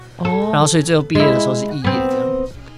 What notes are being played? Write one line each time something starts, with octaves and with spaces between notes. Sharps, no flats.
A4
G#3 E4
B3 C4